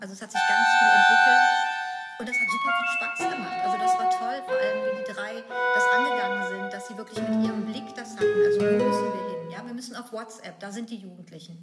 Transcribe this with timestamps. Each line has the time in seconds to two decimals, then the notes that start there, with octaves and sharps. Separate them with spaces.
0.35 F#5 G5 A5
2.32 C#7
2.48 C#6
2.66 F5
2.83 E7
3.19 F#4
4.48 C5
5.51 B4 F#5
7.16 A3
7.44 G4
8.21 G#4
8.60 G#3
8.79 B4